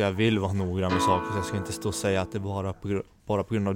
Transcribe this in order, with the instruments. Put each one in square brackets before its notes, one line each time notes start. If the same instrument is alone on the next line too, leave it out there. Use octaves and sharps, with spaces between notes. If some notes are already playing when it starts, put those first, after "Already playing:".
[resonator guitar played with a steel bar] E3 A3 B3 C#4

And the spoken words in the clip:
Jag vill vara noggrann med saker. Så jag ska inte stå och säga att det bara på, bara på grund av